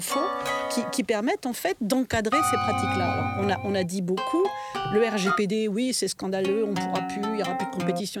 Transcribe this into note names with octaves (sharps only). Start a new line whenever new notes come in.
B3 C#4 D5 C#6
C#5 D#5 B5
G2 A#2 C4 F#5 G5 D#6
C5 G5
C5 G#5 C6
G4 F#5
F#4 F5 G5 D#6
C#4
F#3
F#3
A4
C4
A#4
F3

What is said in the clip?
faut, qui, permettent en fait d'encadrer ces pratiques-là. Alors, on a, on a dit beaucoup, le RGPD, oui, c'est scandaleux, on pourra plus, il y aura plus de compétition,